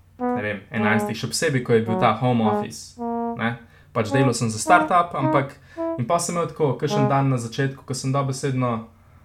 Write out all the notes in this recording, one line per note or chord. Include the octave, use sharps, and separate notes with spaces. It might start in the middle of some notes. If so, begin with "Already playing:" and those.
B3
G#3
F#3
G#3
A#3
C#4
D#4
D#4
E4
G#3